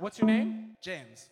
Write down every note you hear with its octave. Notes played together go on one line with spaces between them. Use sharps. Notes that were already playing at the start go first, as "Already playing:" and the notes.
A3